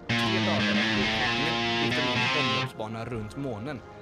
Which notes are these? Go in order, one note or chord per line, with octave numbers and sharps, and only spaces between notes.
A#2
A2
G#2
G#2
G#2
A2
G#2
A2
B2
A#2
B2
B2
C3